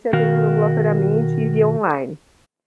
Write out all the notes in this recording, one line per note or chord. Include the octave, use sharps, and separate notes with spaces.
B2 D#3 F#4 A#4 F5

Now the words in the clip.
ser atendido ambulatoriamente e via online.